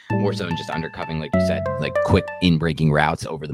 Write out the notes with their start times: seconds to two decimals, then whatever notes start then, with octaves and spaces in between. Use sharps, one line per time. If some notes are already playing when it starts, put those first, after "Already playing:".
0.10 A2 G3 A5
0.51 A5
0.72 A5
1.02 A5
1.33 F#2 F#3 E5
1.66 C5
1.95 D5
2.28 A5